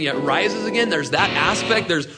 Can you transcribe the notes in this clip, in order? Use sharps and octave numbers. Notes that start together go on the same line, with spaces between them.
F1 B4
D#1 A#2 F#3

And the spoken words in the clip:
yet rises again. There's that aspect. There's